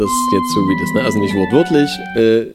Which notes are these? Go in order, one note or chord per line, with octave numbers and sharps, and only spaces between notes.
B3 C6
E3
F#3
G3 B5
A3
G3
F#3 A5
F#5
F#5
G5